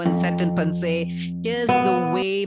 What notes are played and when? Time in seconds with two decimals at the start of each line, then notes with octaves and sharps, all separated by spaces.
0.05 F2
1.69 B3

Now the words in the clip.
and set up and say here's the way